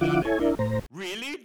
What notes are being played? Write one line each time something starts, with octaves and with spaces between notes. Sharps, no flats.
D3 F3 E4 F4 F#5 D6
E4 A4 C#5 G#5
D4 E4 A#4
A2 C5 A#5